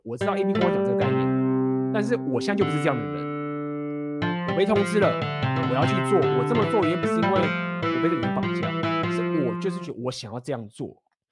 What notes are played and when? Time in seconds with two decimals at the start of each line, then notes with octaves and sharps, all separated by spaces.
0.21 G3
0.55 A3
0.61 G3
1.01 C3
2.61 D3
4.22 F3
4.48 G3
4.76 F3
5.02 E3
5.22 D3
5.42 C3
5.56 E3
5.63 D3
5.82 C3
6.22 D3
6.55 F3
6.62 E3
6.82 E3
7.03 A3
7.23 G3
7.36 E3
7.43 F3
7.83 E3
8.23 G3
8.43 F3
8.63 E3
8.83 E3
9.03 F3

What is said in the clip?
我知道 A、B 跟我讲这个概念的，但是我现在就不是这样的人。我被通知了，我要去做。我这么做原因不是因为我被这女生绑架，是我就是觉得我想要这样做。